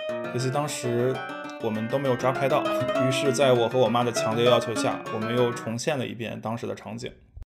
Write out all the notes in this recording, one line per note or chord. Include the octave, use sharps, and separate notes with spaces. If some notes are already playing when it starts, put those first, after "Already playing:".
Already playing: D#5
A#2
F3
A3
D4
D4
A3
F#3
F#3 G5
D4
D4
D4
C4
C4
C4
F3
G#3 F5
E4
G#3 D#5
C4
D#5
C#4 E5
E4
A#3
A#3
F3
F3
A#3
F3
D3 E5
D3
A3 D#5
A3
C#4 D5
F3
F3 C#5
A3
F#3
D#3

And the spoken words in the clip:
可惜当时我们都没有抓拍到，于是在我和我妈的强烈要求下，我们又重现了一遍当时的场景。